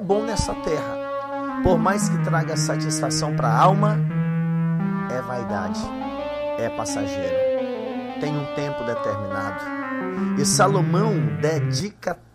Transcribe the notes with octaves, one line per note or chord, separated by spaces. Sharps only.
C#4
D4
C#4
C#4
C4
A3
G#3
E3
D#3
D3
D#3
E3
G3
G#3
A3
C4
C#4
D4
C#4
C4
B3
A3
C4
B3
C4
D4
C#4
C#4
D4
C#4
C4
F#3
G3
G3
C#3
D#3
E3
D#3
D3
D3
C3